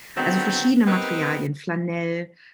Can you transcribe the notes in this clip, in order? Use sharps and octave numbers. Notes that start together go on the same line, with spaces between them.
D3 D#3 F#3 G#3 B3 C4
B3 C4 D#4 G4 A#4 B4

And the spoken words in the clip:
also verschiedene Materialien, Flanell,